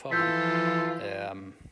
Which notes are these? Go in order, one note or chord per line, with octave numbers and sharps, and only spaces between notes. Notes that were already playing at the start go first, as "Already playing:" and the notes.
E3 F3 F4 A4 E6 G6 B6